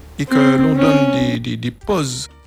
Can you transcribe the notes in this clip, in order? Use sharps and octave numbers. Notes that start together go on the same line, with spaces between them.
C4
C#4